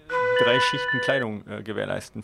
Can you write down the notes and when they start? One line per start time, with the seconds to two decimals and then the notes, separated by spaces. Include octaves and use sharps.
0.10 B4 F#6
0.36 A6 F#7
0.62 F#6
0.88 A6 F#7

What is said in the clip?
drei Schichten Kleidung äh, gewährleisten.